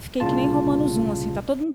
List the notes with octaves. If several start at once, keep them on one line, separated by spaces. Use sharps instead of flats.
C2 A#2 C#3 F4 A5